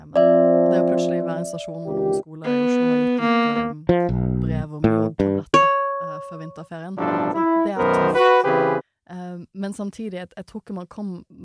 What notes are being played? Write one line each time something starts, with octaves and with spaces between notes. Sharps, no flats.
F3 C4 D5 E5
G#1 C#2 G4
B3
A#3
F3
B1
A2
G2
C#5
A1 G2 B2 F3 D4 A4
E4
B1 F#2 D#3 B3 A#4 C5
F#4 B4
C#3 E3 C4 G4 G#4 B4